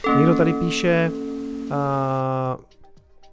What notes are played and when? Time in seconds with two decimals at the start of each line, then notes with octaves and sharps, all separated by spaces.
0.04 A#3 C#4 A4